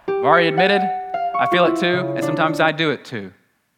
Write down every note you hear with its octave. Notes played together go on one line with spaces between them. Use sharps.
G4
C#7
F#5
F5
C#6
F4
E4
C#3
D4